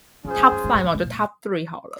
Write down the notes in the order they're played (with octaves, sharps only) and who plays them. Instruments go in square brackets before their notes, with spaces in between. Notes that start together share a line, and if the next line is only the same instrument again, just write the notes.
[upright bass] C#3 [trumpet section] C#4 F4 G#4 C5
[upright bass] C#3
G2
G#2
G#2
G2
G#2
A#2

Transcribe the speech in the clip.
top five 嘛，我就 top three 好了。